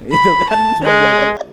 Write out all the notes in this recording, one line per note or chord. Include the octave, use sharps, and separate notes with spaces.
B5
A5
G#3